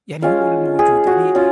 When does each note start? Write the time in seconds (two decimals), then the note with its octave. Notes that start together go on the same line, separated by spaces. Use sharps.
0.22 G#3 C#4 F4 F5
0.79 G#4
1.07 F#4
1.35 C#4 F4